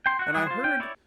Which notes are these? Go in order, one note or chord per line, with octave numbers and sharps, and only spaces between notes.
G5 C6
F#4 F#5
G3 G#4 F#5
F4 C5
C#4 G5
E4 C#5 D5